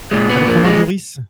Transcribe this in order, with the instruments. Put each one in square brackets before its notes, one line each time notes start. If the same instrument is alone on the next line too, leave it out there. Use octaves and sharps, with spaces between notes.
[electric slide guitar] A#2 G#3
B3
F3 A#3
G#3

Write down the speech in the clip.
avec Romain Duris.